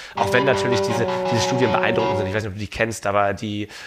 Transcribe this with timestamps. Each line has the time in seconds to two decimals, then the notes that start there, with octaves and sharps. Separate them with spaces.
0.17 A#2 G3
0.35 B2
0.53 G2
0.72 G2
0.90 A#2 F#3
1.08 B2
1.25 E3
1.36 B2
1.44 C#3
1.62 B2 F#3
1.99 C#3